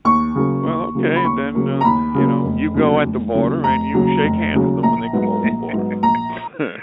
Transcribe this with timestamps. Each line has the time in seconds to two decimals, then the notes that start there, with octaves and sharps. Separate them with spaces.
0.05 D#2 C#6
0.35 C#3 F#3 A#3
0.65 D#2
0.95 C#3 F#3 A#3
1.16 B5
1.24 D#2 C#6
1.55 C#3 F#3 A#3
1.81 A#5
1.84 D#2 B5
2.15 C#3 F#3 A#3
2.44 F1
2.74 D#2 C#3 F#3
3.04 F1
3.34 D#2 C#3 F#3
3.64 F1 A#5
3.93 D#2 C#3 F#3
4.24 F1
4.53 D#2 C#3 F#3
4.83 A#1 A#5
5.13 G#2 F#3 B3
5.43 A#1
5.73 G#2 F#3 B3
6.03 A#1 A#5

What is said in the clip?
Well, okay, then um, you know you go at the border and you shake hands with them when they come over the border. all